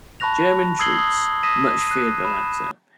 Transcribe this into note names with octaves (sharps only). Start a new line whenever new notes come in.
A5 B5 C#6 F#6 A#6 F7
D#6 E6 G#6 C7 F#7 G7
D#6
D#6 E6 A#6 B6 D#7 E7
F#6 C7 D#7
B5 E7